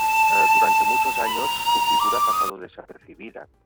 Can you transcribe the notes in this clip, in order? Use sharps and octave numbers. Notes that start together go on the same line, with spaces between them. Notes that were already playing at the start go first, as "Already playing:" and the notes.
Already playing: A5
B5
A#5
D6
D#6